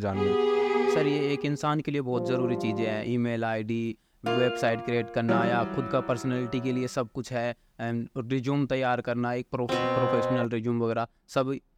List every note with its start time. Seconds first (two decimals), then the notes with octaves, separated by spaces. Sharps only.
0.13 B3 G4 G#4
2.13 G2 F3
4.26 A#3 F4
5.29 E3 F#3 G3
9.69 B2 C4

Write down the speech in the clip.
जानना। सर ये एक इंसान के लिए बहुत ज़रूरी चीज़ें हैं। ईमेल आईडी वेबसाइट क्रिएट करना या खुद का पर्सनैलिटी के लिए सब कुछ है। एंड रिज्यूम तैयार करना एक प्रोफेशनल रिज्यूम वगैरह सब